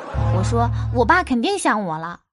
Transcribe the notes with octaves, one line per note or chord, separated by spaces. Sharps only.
C#2 A2